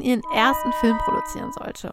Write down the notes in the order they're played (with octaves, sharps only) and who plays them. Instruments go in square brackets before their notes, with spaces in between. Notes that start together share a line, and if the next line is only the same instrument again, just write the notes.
[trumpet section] D#4 B5